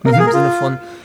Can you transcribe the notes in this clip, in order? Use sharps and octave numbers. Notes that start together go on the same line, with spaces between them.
A#4
F5
G#4
A#4
F4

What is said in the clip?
Also mhm. im Sinne von,